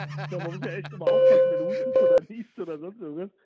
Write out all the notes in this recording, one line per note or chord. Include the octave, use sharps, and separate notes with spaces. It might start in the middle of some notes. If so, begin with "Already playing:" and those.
Already playing: D3
C5
C5